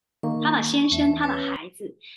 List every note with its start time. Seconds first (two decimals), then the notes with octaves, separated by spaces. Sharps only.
0.23 D#3 A#3 C#6
0.92 E2 A3 E5
1.22 C#4 B4 C#5